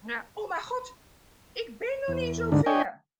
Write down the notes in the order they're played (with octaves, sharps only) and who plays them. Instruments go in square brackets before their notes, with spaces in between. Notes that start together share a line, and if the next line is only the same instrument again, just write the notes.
[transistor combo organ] E2
D2 G#2 D3 D4 D#4
D4 C#5 D#5 G5 G#5